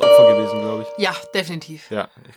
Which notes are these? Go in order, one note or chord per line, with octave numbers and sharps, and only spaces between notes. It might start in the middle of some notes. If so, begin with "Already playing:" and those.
A#4 D5